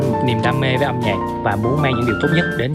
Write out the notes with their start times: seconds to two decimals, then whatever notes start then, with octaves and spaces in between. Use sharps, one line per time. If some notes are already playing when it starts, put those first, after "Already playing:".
Already playing: G2 E3 A3
0.13 A5
0.43 G2 E3 A3 C6
0.74 A5
1.03 F2 D3 F3 A#3 A#5
1.13 C6
1.21 A#5
1.63 F2 D3 F3 A#3 C6
1.79 D6
1.93 E6
2.09 F6
2.23 E2 D3 F3 A3 G6
2.32 A6
2.41 G6